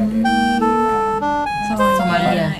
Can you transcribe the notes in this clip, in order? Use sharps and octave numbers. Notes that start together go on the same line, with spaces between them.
G5
A4
D4
G#5
C5
F5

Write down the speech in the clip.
dari um, Somalia